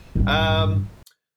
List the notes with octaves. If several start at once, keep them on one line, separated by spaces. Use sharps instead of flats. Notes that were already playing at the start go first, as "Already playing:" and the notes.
A1 G2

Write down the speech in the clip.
Um,